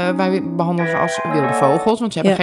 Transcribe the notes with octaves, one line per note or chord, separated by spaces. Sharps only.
C#4 D#4
B4 E5 G5 G#6 A#6 D7
G#5 C6 G6
A#3 C#5 D#5 E6 A#6
A4 D5 F#5 A5 C#6 E6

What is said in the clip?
wij behandelen ze als wilde vogels, want ze hebben Ja.